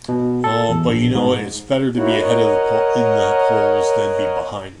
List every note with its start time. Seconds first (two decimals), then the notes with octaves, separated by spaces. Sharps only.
0.09 B2
0.44 A4
0.69 E2
0.88 A#1
1.15 G#2
1.97 A#3 D#4 E4 F#4 C#5 F#5
2.20 A#4 C#5 D#5 F#5